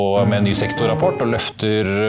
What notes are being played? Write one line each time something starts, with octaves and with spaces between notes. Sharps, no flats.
A#2
D#4
D4
D#3
G#4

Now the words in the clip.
med en ny sektorrapport og løfter